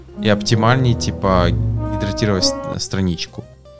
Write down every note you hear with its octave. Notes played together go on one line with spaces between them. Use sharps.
G#3
A#2 D#3
E2
B1 A2
D#4
C#4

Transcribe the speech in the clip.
и оптимальнее типа гидратировать страничку.